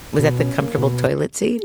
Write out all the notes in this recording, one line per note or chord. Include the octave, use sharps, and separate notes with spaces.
B2
C#4
A#3
B2